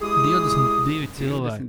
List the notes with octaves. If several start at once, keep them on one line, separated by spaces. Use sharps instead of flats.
G#3 E4 G4 G#4 D#6